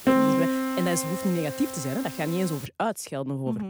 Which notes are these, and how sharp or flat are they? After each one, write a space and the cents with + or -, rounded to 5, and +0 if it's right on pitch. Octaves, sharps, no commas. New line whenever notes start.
C4 +5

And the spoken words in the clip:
Dus Mhm. en dat is, hoeft niet negatief te zijn. Hè. Dat gaat niet eens over uitschelden of over Mhm.